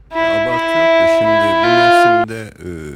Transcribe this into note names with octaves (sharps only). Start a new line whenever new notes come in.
E4
E4
E4
F4